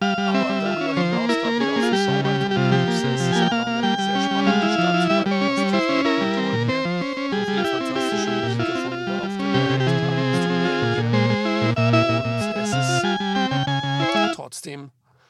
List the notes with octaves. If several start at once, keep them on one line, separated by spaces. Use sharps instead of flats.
G3 F5
G3
C4 E5
G3
F4
C#4
F3 C5
A#3
E4 A#4
A#3
C#4 G#4
A#3
F4
G3 G4
C#3
G3 G4
G3
G4
C3 F4
F3 G4
A#3
C3
F3
A#3 G#5
G5
A#3 F5
A#3
G3 G5
G3
C#4
G3
G#3 F5
E4
F3
E4
G3 E5
G3
C#5
C#4
G3
E4 C5
C#4
E4 A#4
G3
C4
A#2
C4 C5
F3
C#4
C#4
G3 G#4
G3
F4
E4 G4
C4
E4 G4
G#3
E4
A#2
E4 F4
C4
F4
G3
G3
C#4
C3 G4
C3
G4
E3 G#4
C3
C4
F3
C4
F4
A#2
A#2
G#3 C5
G#3
E4
A#2
A#2 E5
E4 E5
A#2
A#2
G#3
G#3
C3 F5
F4
G3 G#5
G3
C4 G5
C#3 G5
C#3 G#5
C#3
E4 C5
C#5
G#3 E5
F5